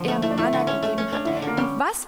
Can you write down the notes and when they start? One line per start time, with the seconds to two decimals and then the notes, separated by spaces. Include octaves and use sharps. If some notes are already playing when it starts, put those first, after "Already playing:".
Already playing: D3 F3
0.08 A3
0.22 A3 E4
0.30 D4
0.38 A3 E4
0.53 D3
0.67 C#4
0.83 A3
0.98 C#4
1.12 C#4 D4
1.25 D3 E4
1.35 D4
1.42 D3 A#3
1.57 G3 C#4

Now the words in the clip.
er Manna gegeben hat. Und was